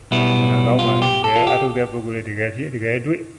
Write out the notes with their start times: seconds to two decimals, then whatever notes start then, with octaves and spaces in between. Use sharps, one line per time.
0.11 B1 B2 G3 B3 E4
0.79 F4
1.02 G4
1.24 A4
1.36 F4
1.47 G4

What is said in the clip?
မနာကောင်းပါလေတကယ်အထုတဲ့ပုဂ္ဂိုလ်တွေတကယ်ဖြစ်တကယ်တွေ့